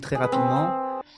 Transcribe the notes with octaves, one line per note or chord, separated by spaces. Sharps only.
G#4
B4
C4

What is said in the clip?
très rapidement,